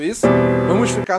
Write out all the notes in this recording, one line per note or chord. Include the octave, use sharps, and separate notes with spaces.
E2 B2 G3 C4 D5